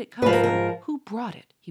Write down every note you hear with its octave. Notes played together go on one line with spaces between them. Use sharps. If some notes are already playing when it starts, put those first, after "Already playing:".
G#2 F3 B4
A#4
A#4